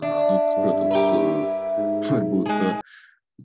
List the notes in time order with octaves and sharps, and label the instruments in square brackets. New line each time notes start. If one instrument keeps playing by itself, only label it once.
[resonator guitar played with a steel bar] D4 [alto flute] E5
[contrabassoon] G2
[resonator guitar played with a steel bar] G4 A#4 B4
[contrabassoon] G#2
[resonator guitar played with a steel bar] G#3 G#4